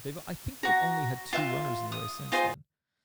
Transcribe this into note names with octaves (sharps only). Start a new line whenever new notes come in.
F#4 A#5
F4 E5 F#5 C6
D#6
D#4 F4 G#4 C5